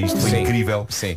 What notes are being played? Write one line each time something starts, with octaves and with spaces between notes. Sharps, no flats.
E4
C#4
G3
C3
F#4